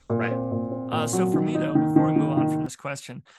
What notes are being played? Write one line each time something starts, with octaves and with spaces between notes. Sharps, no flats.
A#2
C4
A#2
C4
A#2
F#3
D#3
D#4
D#3
D#3
D#3
D#3